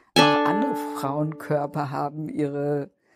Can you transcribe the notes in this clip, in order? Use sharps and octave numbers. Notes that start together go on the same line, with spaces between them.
D4 A4 G#5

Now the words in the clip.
auch andere Frauenkörper haben ihre